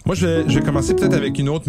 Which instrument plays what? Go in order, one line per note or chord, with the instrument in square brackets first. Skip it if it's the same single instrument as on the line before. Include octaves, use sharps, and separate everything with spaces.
[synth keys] F#2
D#4 F#4
D#3 A3 C#4
D#4
E2 E4
F#4
C#3 F#3 A3 C#4 E4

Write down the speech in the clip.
Moi, je vais, je vais commencer peut-être avec une autre